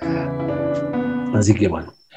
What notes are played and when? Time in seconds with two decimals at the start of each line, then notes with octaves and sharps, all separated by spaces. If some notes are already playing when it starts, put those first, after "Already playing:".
0.02 E2 C#3 E3 E4
0.40 E4
0.48 D4
0.93 B3